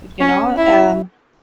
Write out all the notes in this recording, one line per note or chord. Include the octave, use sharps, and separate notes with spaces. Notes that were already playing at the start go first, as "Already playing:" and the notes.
C#4
E4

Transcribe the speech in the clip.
you know, um,